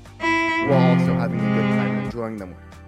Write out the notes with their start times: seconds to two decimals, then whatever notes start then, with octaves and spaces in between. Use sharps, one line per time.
0.21 E4
0.64 C3 F3
1.31 C3 G#3